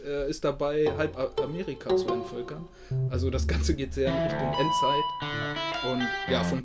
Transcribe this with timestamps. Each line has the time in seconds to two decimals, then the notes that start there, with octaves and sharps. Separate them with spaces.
0.87 F2
1.38 A4
1.90 F#3
2.08 F4
2.91 C3
3.14 F2
3.34 D2
4.07 E3
4.29 D2
4.54 B5
5.22 D3
5.56 E4
5.74 F5
6.00 G4
6.28 F2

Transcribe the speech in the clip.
äh, ist dabei, halb Amerika zu entvölkern. Also das Ganze geht sehr in Richtung Endzeit. Ja. Und ja, vom